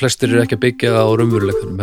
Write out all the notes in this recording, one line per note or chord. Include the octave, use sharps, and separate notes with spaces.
C4
G4
G4
E4
E4
F4
G4
A4